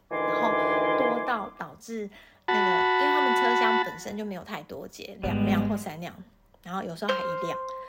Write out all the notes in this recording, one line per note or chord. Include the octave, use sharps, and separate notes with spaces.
D2 D#3 E3 G#5 C6 D6
F#4 A5 B5
G#1 G3 G#3 B3
C5 F6